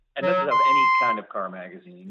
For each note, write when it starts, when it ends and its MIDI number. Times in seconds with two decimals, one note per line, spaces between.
0.22 0.42 54
0.51 1.14 84